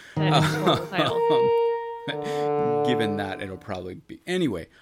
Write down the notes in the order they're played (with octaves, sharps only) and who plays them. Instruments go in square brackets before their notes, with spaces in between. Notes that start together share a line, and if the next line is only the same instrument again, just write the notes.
[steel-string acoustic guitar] D#3
A#4
[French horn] A#4
D3